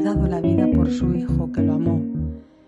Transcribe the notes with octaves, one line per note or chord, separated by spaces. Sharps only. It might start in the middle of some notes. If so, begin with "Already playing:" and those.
Already playing: D#4 G4
C#2 C#3 E3
G2 E3 C#4 E4
B3 D#4
D#2 D#3 A#3 C#4
B3
C#2 C#3 E3 B3
B3
C#2 C#3 E3 B3
G2 D#3 A#3 C#4
G2 D#3 A#3 C#4
D#2 D#3